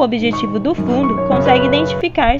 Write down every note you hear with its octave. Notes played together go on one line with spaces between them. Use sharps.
G#2 D#3
C#6
F#2 D#3
C#6
C#5
F#2 C#3 C#5
B4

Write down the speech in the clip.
objetivo do fundo, consegue identificar